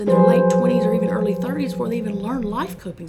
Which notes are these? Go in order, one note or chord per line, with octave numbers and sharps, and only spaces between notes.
F3 F#3 G#4 B4 C5